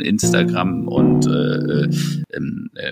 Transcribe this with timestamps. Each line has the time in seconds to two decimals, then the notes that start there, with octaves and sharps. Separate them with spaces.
0.23 A#2 F3 A#3 F4
0.96 D3 F#3 B3 D#4 F#4
1.70 D3 F3 A#3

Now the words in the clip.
Instagram und äh, äh, ähm,